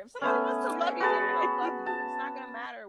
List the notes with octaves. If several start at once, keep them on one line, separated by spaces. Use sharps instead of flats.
A3 B3 C#4
F#4 G#4 B4 A5
A5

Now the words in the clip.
If somebody wants to love you, they're gonna love you, and it's not gonna matter